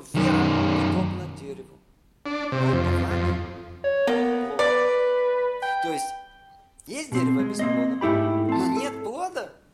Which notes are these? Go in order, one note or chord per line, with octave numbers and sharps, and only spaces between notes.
F#2 D#3
D4
C3
F2
F2
C#5
A#3 B3
B4 D5
G5
B2 C4
G#3
A#3 C4 D#5
G#2 A3 E4 G4 B5
C4 A5
A4